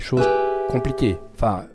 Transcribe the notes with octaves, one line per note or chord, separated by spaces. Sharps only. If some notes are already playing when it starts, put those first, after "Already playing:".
G4 G#4 B4 E5